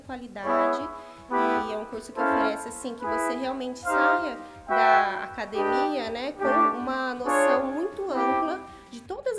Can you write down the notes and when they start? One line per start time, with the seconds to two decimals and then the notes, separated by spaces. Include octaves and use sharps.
0.45 B3 E4 G#4 C#5 E5
1.30 B3 E4 G4 B4
2.15 C#4 E4 A4 C5 F5
2.99 E4 G#4 B4
3.85 D#4 G4 C5 F5
4.69 F#4 B4 E5 G5
5.54 D4 G4 B4 D#5 G5
6.39 A3 D4 G4
7.24 D4 F4 G#4 C#5
8.09 C4 E4 G4